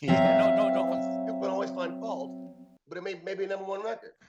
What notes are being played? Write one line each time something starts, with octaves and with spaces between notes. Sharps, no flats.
F#3 C4 E5 F5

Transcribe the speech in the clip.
Yeah. No. No. No. Always, people can always find fault, but it may, may be a number one record.